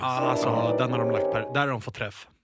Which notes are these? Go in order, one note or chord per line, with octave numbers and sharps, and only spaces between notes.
D#2 B2 D4 E4 A#4 D#5
D#3 E3 F#3 F#4 B4 D5
D#3 C4 C#4 G4 G#4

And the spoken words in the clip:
Ah, alltså, Ja. den har de lagt per, där har de fått träff.